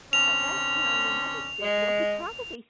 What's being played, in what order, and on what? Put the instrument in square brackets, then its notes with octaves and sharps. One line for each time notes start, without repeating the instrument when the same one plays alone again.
[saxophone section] D3 C4 C#4 [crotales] F7
[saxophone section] G#3